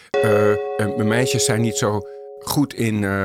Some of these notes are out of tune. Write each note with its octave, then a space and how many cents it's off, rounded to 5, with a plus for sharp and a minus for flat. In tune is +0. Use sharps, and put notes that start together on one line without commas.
G#4 +0 C#5 +0 F#5 +0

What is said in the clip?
eh, eh, meisjes zijn niet zo goed in,